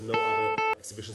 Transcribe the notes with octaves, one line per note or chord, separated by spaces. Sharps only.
A4
A4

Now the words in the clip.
no other exhibition